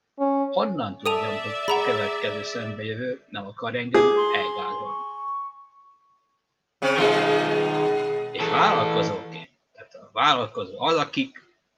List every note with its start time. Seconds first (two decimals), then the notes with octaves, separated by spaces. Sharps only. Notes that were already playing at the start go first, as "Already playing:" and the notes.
0.19 C#4
1.06 A4 D5 E5 A5 D#6 D#7 F7
1.68 G#4 F#5 A#5 B5
3.94 G#4 D6
4.16 C6
4.84 C#6
6.82 C#3 C4 C#4
6.98 B2 D#3 G#3 F4
8.40 E3 A4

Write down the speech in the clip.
honnan tudjam, hogy a következő szembejövő nem akar engem elgázolni. És vállalkozóként, tehát a vállalkozó az, akik